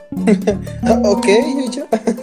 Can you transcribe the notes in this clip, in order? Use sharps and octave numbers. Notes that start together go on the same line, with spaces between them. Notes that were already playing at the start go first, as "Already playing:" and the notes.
F#3 C#4
D1
A#3 B4 C5 F#5
B3 A#5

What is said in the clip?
ok, yo.